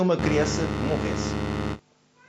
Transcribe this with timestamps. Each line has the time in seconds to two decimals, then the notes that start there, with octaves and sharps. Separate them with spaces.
0.19 D2 G#2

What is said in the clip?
uma criança morresse.